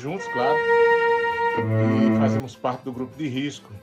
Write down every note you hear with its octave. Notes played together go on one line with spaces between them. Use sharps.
A#4
A2